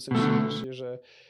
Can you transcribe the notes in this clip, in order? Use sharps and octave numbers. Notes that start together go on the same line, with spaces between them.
B2 D3 F3 A3